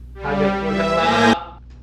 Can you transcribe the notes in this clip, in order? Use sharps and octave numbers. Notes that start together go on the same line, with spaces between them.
G3
E5
A2 A#3 G#5 G6 A#6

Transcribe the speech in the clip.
他就出生了，